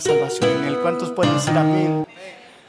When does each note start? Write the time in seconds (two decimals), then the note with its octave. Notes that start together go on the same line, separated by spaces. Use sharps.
0.05 F#4 A#4
0.42 B3 E4
1.23 C#3 D4 C5
1.47 D#3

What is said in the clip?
salvación en Él. ¿Cuántos pueden decir amén?